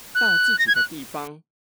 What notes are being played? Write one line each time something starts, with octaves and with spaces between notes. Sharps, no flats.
F#6
A#6
G#6
F#6